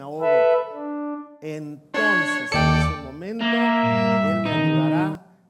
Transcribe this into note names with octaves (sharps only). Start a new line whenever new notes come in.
A4 B4 E5
D4
D4 C#5
D#2 A4 D5 G5 C#7
A#3 E5
G2 A#2 G3
B2 D#3 E3 D#4